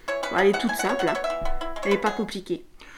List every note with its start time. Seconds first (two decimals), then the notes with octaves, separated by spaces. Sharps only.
0.08 E3 C#5
0.23 C#4 B4
0.38 C#3 G#4
0.53 E3 F#5
0.69 E3 G#5
0.79 F#5
0.85 B3 C#5
0.99 F#3 F#5
1.07 E5
1.15 B3 C#5
1.24 E5
1.30 E3
1.45 B3
1.61 E4
1.76 G#3
1.83 C#5
1.91 C#3 B4
2.06 F#3 G#4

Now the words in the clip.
Bon, elle est toute simple. hein. Elle n'est pas compliquée.